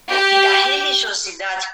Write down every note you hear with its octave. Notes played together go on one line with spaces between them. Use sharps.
G4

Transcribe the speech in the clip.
e da religiosidade